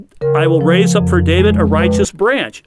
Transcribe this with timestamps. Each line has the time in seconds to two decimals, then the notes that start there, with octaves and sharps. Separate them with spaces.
0.21 C#3 A#4
0.61 F3
1.00 F2
1.39 G#3
1.78 G#3 B4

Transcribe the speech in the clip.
I will raise up for David a righteous branch.